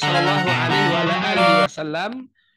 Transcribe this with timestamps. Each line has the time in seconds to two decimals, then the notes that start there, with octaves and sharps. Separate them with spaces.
0.02 D3 F#5 A#5
0.14 F5 G#5
0.25 F#5 A#5
0.36 F#5 A#5
0.47 B2 F#5 A#5
0.70 D3 F#5 A#5
0.92 F3
1.07 F#3
1.22 G#3
1.36 F#3 D5 F5